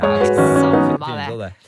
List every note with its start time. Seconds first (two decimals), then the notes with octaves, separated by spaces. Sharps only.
0.02 G#2 G#4 C#5
0.21 F#4 B4
0.38 D#3 C#4 F#4
0.56 C#4
0.73 B3 D#4